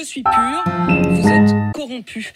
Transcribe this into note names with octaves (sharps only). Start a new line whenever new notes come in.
G5 A5 E6
F3
F#1 C#3 E7
G#2 G#3 A5 A#6